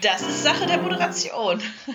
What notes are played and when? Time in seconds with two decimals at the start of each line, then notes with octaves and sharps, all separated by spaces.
0.19 G2 C3 A#3 D4 E4 F#4
0.64 F3 F#3 G#3 C4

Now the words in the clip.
Das ist Sache der Moderation.